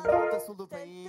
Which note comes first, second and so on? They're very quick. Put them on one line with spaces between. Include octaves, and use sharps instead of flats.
A#4 D#5 F4 A4